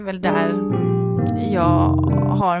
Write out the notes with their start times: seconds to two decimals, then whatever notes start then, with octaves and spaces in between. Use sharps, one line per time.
0.23 G3 D4 G#4
0.70 A#2 F3 C4 G4
1.15 G2 D#3 A#3
1.61 F2 C3 D#3
2.07 C3 G3 D4 G4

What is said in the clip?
väl där jag har